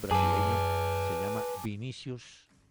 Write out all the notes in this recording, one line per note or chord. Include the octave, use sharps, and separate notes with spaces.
F#2 G#4 B4 G#5 A5 D6